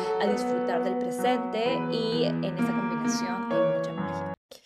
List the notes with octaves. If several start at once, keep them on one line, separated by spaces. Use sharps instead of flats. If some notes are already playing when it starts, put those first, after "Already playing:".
Already playing: F#3 A4
B3
B3
F#3
E2 B4
E2
A#3
A#3
E3 C#5
F#2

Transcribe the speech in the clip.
a disfrutar del presente y en esa combinación hay mucha magia.